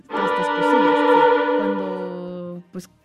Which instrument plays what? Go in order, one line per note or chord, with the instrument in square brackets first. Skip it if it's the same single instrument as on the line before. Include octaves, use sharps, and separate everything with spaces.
[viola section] D4 A#4 B4